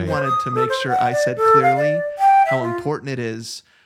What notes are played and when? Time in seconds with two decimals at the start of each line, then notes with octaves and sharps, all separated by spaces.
0.08 C5
0.24 D#6
0.55 A4
0.69 C5
0.88 F#5
1.12 D5
1.37 A4
1.62 F5
1.76 D5
2.19 G5
2.46 E5
2.62 F4